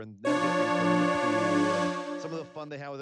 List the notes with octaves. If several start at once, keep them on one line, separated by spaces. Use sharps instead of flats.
F3 D4 C#5